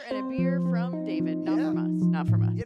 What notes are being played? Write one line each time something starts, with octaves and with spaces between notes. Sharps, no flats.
C4 C5
F3
C4
D#4
F3
D#4
F3
F3
A2